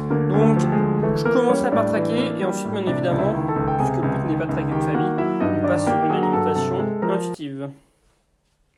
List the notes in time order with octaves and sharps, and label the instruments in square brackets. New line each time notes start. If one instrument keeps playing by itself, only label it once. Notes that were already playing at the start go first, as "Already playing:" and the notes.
Already playing: [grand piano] D2
D3 A#3 A#4
D2
A3 A4
F3
G4
G#3 G#4
D2
E3 A3 A4
A#3 A#4
G3 C#4 C#5
A2 D4 D5
E3
A#3
G3
A2
C3 D4 D5
C#2
E4 E5
D#3
A4 A5
C#2
G5
C3 G#4 G#5
C#2
D#3
C#2
D#3 G4 G5
A#3 F#4 F#5
F#3 E4 E5
G2 D#4 D#5
D#3 D4 D5
A#3 G4 G5
F#3 G#4 G#5
A#5
G2 A4 A5
C3 A4 A5
G#3
F3 A#4 A#5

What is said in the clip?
Donc je commencerai par traquer et ensuite bien évidemment, puisque le but n'est pas de traquer toute sa vie, on passe sur une alimentation intuitive.